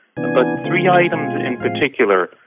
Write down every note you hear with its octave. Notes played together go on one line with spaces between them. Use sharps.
C3 E3 B3 D4 G#5
D3 A3 C4 F4
B2 G#3 C4 F4
A2 F3 G#3 C4 F5